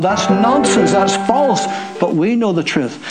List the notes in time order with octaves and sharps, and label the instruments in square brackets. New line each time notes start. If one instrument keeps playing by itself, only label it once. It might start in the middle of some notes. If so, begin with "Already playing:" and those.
[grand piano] F#3 A3
[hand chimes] D5
[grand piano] G3 B3 [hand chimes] G5
[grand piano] A3 C4 [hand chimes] G4
[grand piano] G3 B3
[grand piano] G3 B3 [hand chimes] D5 G5
[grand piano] G3
[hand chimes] G4
D5 G5
F#4
A4